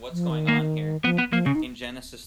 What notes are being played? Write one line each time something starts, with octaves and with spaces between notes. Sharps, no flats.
F3
D#3
A#3
F3 B3
B3
F3 A#3
C#3 C#4
D#4